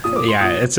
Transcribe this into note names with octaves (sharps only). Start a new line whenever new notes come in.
A#2 F3 D#6
D6
C6
A#2 F3 D#6